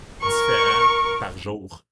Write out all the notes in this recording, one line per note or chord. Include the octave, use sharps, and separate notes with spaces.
A#4 C#6